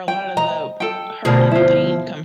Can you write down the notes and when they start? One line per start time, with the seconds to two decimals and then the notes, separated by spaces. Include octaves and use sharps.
0.08 G5
0.37 D#5 A#5
0.80 A4 G5
1.25 D2 B2 F3 G#4 A#4
1.51 E4 F4